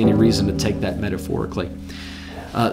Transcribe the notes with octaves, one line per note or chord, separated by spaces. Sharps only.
D#2 G3 B3 C#4